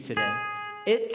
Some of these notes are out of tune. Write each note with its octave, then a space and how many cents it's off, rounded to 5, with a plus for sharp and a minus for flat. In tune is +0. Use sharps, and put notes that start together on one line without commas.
G#4 +0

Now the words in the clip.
today, it